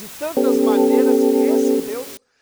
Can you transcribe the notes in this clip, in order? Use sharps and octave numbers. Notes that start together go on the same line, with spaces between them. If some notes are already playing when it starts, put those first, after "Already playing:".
B3 C#4 G4 A4